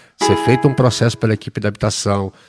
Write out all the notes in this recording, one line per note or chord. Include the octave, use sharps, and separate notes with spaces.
E4 G#4